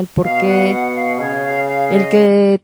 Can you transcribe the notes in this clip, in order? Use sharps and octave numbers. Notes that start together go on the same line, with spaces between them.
B2 F5
F#5
F#5
F5
C#3 C#5
F5
F5
D#5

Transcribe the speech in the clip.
el por qué, el que